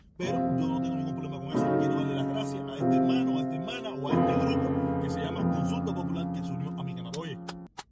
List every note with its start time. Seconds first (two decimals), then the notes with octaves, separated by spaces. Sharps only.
0.22 F2 C3 F3 C4 F4
1.52 C#3 F#3 A3 D#4
2.80 C3 F3 C4 F4
4.09 F1 F2 C#3 F3
5.38 F2 C#3 F3